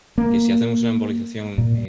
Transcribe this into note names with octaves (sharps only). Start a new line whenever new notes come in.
A#3
A#2